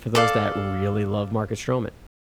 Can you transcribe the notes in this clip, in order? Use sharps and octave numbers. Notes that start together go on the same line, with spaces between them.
A4 D5 F5